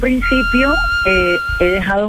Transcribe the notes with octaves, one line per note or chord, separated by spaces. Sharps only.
F6